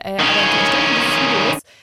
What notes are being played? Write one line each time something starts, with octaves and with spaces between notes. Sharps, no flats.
D#3 C#4